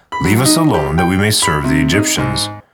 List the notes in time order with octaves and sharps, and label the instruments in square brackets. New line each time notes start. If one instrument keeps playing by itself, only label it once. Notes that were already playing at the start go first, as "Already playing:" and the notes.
[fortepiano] B5
F#3
D#4
G4
G5
B5
C3
D#4
G#2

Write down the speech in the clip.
Leave us alone that we may serve the Egyptians.